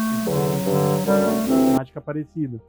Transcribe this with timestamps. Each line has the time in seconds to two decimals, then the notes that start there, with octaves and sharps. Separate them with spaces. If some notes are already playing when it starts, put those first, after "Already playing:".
Already playing: A3
0.23 E2 D3 F#3
0.64 G2 D3
1.05 F#2 D3 G3
1.25 A3
1.46 D2 C3 E3 C4